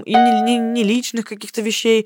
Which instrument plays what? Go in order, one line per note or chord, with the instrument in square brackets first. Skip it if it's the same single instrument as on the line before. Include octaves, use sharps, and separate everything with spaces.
[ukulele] D#5 F#5